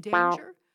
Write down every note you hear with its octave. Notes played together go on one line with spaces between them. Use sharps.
F3